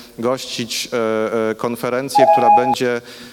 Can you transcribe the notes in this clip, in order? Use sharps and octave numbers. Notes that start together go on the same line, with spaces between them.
G#5
E5
G#5